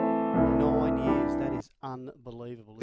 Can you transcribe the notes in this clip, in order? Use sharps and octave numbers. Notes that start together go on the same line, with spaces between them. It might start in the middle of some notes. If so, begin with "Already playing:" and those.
Already playing: E3 A3 C4
C2 C3 E3 A3
E3 G3 D4 G4